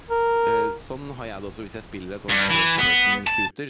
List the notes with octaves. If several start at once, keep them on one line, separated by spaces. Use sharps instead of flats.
A#4
G2
E3
B3
A5